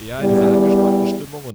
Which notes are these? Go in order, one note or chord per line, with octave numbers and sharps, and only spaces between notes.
E2 G3